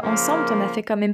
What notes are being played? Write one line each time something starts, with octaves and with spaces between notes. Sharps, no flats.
C#3 F3 A#3